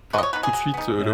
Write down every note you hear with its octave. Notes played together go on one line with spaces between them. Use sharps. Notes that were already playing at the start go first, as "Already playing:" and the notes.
F#3 B4
D#5
C#5
B3 D#4 B4
G#4
F#3
B3 D#4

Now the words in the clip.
Ah, tout de suite, euh, le